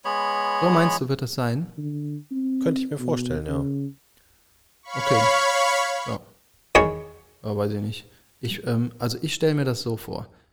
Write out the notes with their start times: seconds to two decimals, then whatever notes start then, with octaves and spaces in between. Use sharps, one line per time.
0.05 G#3 B3 C#5 B5
1.78 D3
2.31 C4
2.99 B2
3.49 C#3
4.83 C#5 F5 B5 C#6
6.75 E2 D#3 G#4 C#5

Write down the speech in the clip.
So meinst du, wird das sein? Könnte ich mir vorstellen, ja. Okay. Ja. Ja, weiß ich nicht. Ich, ähm, also ich stelle mir das so vor.